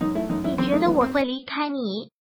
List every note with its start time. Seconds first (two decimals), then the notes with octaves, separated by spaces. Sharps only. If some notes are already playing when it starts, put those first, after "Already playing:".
0.01 F#2 D#4
0.15 A3 E4
0.30 F#2 D#4
0.44 F#2 E4
0.58 F#2 C4
0.72 A3 D#4
0.86 F#2 B3
1.01 C4